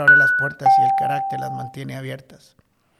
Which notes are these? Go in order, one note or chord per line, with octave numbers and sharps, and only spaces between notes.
F#6
G5